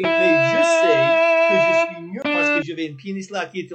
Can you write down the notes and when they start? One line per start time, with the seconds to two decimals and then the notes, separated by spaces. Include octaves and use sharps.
0.05 E4
2.25 D4